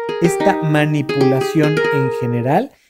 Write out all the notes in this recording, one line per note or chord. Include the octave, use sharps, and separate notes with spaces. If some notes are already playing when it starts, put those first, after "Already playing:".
Already playing: A#4
G#4
G4
D#4
G#4
G4
G#4
G#4
A#4
G#4